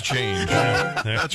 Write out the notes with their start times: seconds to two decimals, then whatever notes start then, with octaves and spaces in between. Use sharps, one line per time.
0.13 G4
0.48 D3 C#4 A4 B4 F5 G5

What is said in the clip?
changed. Yeah, That's